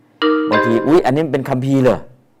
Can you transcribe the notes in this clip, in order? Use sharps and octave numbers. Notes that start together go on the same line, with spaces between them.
D#4 A#4 D6 F6
G4 G#4 C5 D#5 B5 C6